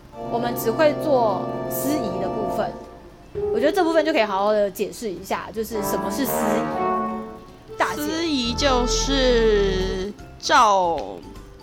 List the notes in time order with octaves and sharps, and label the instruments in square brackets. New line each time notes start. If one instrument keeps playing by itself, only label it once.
[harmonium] D2 C3 F3 A#3 D5 A5
[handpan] G4 G#4
[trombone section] A2 D3 G3 A3 E4
D#2
F#3 A3 F#4
[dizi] A4
[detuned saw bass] E1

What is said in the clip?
我们只会做司仪的部分。我觉得这部分就可以好好的解释一下，就是什么是司仪。大姐，司仪就是照